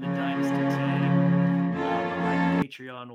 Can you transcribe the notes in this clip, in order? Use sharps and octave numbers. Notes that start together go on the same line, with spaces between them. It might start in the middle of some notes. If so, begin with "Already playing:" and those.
Already playing: C#3 F3 A#3 C#4
F4
F2 D#3 A#3 C#4 F4 A4
F4 A4